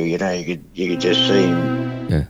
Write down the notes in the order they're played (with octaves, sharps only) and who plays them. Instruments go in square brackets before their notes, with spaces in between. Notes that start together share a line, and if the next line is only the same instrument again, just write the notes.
[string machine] B2 E4 [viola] C4